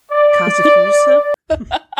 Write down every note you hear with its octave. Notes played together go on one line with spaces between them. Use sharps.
D5